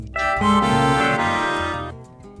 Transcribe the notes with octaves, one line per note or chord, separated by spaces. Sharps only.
G4 D5 E5
G3 G#3 A4 C6
C#3 A#3 F4 G4 A4
D3 F#3 D4
G3 D#4 F4 G4